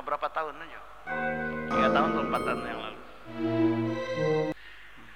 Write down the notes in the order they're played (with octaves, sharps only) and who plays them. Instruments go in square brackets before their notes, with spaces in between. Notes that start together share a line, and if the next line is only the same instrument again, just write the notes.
[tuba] D#2 [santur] B4 C5 F#5
[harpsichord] F2 A2 [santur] F3 B4 C#6 [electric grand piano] D#6
[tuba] B1 [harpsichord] C6
[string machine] A#2 E4
C5 B6
[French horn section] D#3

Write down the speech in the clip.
berapa tahun aja? Tiga tahun atau empat tahun yang lalu